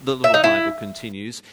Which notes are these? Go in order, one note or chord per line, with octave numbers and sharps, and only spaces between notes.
E5
D#4
E4